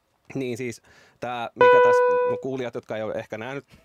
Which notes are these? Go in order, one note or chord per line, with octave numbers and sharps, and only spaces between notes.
B4